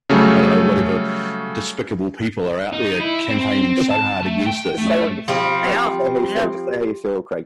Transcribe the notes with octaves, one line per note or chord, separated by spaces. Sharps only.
C#3 F#3 G3 A3 C#4
D#4
E4
C4
A5
A3
G5
A3
F3 G3 C4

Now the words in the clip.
I don't know, whatever despicable people are out there campaigning so hard against it. Just say, you, just, say how you feel. Say how you feel, Craig.